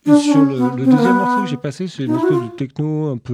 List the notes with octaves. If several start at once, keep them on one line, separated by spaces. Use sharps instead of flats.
D4
D4
C#4
B3
C4
B3
A#3
B3
D#4
E4
F#4
F4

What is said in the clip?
Sur le, le deuxième morceau que j'ai passé, c'est une espèce de techno un peu,